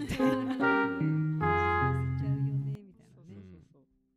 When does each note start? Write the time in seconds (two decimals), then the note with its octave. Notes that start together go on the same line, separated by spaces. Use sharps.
0.19 C4 G#4 C5
0.60 C#4 G4 A#4
1.00 D#3
1.40 F2 F4 G#4
1.81 C3
2.21 C#3